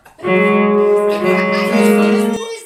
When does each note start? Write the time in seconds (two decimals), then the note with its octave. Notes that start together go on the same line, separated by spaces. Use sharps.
0.24 F#3 G#3
1.21 F#3
1.69 G#3 A#3